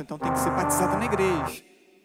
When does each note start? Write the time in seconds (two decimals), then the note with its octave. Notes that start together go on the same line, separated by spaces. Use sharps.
0.21 E2 C3 D#3 C4
0.61 D4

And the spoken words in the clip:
Então tem que ser batizada na igreja.